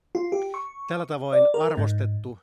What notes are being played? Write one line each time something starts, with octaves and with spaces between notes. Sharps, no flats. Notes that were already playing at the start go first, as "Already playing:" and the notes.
F4
G4
C#6
D5
A#4
G#2